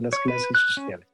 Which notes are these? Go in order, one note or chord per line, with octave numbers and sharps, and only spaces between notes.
C#5
B4
F#6
C#4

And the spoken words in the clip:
las clases sociales.